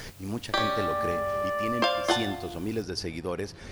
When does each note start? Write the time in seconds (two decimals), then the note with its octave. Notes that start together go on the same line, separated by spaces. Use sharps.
0.54 C#4 G4 D5
1.82 C5 F5
2.08 F4 F#5 A5